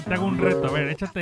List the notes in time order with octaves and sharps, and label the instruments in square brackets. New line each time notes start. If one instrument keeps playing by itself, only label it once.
[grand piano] G#2
A#2
C3
[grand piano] C#3 [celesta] G4 A#4 C#5
[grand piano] C#3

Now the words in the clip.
te hago un reto, a ver, échate